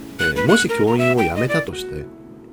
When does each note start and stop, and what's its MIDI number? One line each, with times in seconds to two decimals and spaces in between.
0.19 0.31 90
0.36 0.48 71
0.48 0.63 90
0.69 0.83 70
0.87 0.97 82
0.98 1.13 76
1.18 1.31 79
1.36 1.47 75
1.49 1.61 74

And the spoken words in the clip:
えー、もし教員を辞めたとして